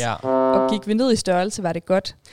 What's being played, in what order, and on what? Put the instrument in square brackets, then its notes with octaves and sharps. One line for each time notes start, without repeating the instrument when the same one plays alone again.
[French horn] C3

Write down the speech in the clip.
Ja, Og gik vi ned i størrelse, var det godt.